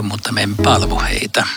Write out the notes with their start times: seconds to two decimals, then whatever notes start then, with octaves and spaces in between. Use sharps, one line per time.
0.59 F#2 G#3 E4
0.84 F1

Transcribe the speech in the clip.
mutta me emme palvo heitä.